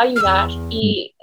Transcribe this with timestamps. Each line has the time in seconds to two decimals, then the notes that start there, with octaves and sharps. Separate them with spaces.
0.16 F6
0.20 E2 E6